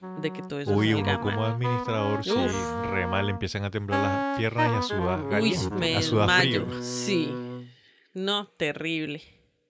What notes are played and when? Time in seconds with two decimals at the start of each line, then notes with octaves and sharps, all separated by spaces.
0.02 F#3
0.66 G#3
0.76 F#3
0.87 G#3
0.98 A#3
1.23 B3
1.32 A#3
1.64 B3
1.85 B3
1.96 C#4
2.30 A#3
2.41 G#3
2.53 A#3
3.92 C#4
4.58 D#4
4.67 A#3
4.73 B3
4.90 G#3
4.99 F3
5.07 F#3
5.16 D#3
5.22 C#3
5.54 F2
5.62 F#2
5.70 G#2
5.80 A#2
5.88 B2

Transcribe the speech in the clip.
de que todo eso Uy, uno como administrador, sí, Uf. re mal, le empiezan a temblar las piernas y a sudar Uy, caliente, me a sudar desmayo. frío. Sí. No, terrible.